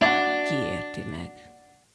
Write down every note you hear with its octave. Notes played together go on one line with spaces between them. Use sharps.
D4 E4 F#4